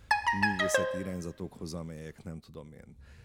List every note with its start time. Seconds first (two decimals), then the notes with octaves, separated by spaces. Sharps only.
0.11 G#5 G#6
0.27 A#5 A#6
0.43 G#5 G#6
0.59 D#5 D#6
0.74 C5 C6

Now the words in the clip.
művészeti irányzatokhoz, amelyek nem tudom én,